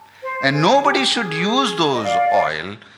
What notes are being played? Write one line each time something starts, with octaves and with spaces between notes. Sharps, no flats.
C5
G#4
G4
G#4
D#5
D5 F5
D5 F5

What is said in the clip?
And nobody should use those oil